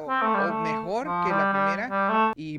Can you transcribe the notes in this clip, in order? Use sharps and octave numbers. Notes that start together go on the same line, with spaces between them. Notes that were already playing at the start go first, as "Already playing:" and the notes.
C4
A3
G3
A3
F3
G3
G3
G3
A3